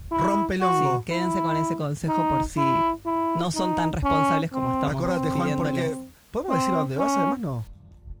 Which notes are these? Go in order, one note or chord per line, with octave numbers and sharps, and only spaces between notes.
E4
F#4
E4
D#4
E4
E4
D#4
C#4
C4
C4
C4
C#4